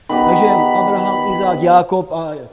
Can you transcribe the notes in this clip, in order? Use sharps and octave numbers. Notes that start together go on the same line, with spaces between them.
D#3 B3 G4 B5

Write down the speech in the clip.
Takže Abraham, Izák, Jákob a